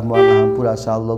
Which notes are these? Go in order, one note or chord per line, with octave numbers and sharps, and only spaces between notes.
G4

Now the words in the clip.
ngahampura sa Allah